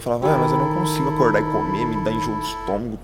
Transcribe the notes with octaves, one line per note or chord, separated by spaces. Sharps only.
D#3 E4 G4 A4 B5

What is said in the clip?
falava, ah, mas eu não consigo acordar e comer, me dá enjoo do estômago,